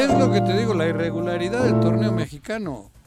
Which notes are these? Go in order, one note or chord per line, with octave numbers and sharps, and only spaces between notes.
A#2 G3 D4 F5
A#2 A3 E4